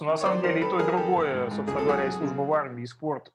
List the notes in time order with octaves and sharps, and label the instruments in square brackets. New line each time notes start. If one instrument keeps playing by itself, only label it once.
[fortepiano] D#3
C#5
F#3 C5 D5
D#3 A#4 C5
D#3 A4 B4
F#3 G#4 A#4
D#3 G4 A4
A#1
G#2
G#2
C#2 G#4
A4
F#3 F#4 G#4
F#3
C#3